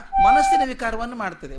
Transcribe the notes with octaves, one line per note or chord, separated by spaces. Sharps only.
G5